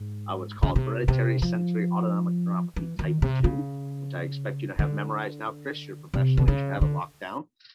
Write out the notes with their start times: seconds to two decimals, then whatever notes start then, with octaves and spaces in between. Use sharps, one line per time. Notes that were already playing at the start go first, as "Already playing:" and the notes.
Already playing: G#2
0.63 C#3
0.76 C3
1.08 C3
1.42 F3
2.76 E3
2.99 D#3
3.22 C3
3.44 C#3
4.79 D3
6.14 C3
6.37 D3
6.48 C#3
6.81 D3